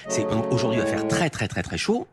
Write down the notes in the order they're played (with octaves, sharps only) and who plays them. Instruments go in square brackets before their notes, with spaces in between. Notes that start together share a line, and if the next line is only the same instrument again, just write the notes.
[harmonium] C#3 F#3 A3 D#5
A2 G#3 C#5